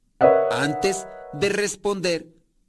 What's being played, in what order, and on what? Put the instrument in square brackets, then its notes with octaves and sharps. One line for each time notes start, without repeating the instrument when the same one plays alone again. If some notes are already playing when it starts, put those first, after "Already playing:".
[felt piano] A#4 B4 C#5 D#5 E5 F#5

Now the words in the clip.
antes de responder